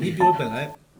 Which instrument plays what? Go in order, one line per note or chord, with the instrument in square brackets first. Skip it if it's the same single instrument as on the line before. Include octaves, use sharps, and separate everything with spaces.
[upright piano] A5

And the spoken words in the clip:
你比如本来